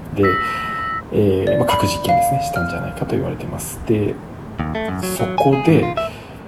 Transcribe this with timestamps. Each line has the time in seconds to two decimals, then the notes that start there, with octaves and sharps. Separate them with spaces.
0.23 E6 A#6 B6
1.47 D5
1.69 B5
2.09 F5
2.56 F6
4.60 D#2
4.75 A3
4.88 F#2
5.03 F#3
5.20 F#3
5.38 G#5
5.53 G#4
5.69 G#2
5.83 F4
5.97 E5